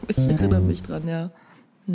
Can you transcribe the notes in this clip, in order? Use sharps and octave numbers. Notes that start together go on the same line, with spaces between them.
C3
D#3
G2
F#2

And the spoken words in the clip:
Ich erinnere mich dran, ja.